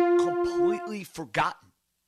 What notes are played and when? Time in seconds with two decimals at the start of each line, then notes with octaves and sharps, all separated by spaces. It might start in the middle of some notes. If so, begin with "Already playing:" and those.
Already playing: F4